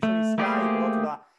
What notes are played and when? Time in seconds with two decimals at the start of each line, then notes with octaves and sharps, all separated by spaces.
0.03 A3
0.38 A3 A#3 G4 G#4 C5